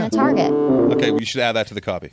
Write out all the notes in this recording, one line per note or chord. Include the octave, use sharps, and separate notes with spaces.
A2
C3
D3
C3
A#2
D3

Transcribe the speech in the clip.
going to target. Okay, we should add that to the copy.